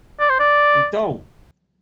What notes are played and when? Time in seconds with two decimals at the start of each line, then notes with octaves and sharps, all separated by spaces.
0.20 D5
0.30 C5
0.40 D5